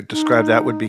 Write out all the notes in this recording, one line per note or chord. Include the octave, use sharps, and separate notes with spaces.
D#4